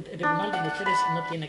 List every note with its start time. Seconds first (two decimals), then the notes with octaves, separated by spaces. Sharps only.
0.23 D4
0.53 F#5
0.86 B5